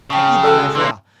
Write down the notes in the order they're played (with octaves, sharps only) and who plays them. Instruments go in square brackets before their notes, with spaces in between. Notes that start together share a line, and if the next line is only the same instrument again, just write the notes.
[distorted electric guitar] C#3 [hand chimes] G5 A5 C#6
[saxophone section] G#3 F#4 A4
[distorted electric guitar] D3 A#3 [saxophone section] E3 [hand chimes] C6